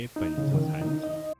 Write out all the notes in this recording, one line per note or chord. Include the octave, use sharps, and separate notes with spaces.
D#4
C#3
D#3
D#4
D#5